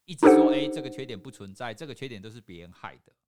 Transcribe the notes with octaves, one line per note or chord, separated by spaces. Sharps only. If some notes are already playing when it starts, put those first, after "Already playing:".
D4 D#4 G4 A4 C5 F#5